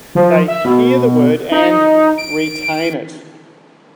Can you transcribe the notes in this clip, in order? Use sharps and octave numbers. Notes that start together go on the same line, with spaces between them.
F3
E5
B2
D#4
D7